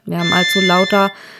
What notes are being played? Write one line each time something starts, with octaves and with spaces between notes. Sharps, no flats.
A6 C7